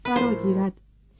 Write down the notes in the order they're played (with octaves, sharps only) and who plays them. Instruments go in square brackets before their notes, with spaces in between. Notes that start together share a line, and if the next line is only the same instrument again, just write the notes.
[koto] B4
[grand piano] A2 F3 A#3 [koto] C5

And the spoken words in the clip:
فرا گیرد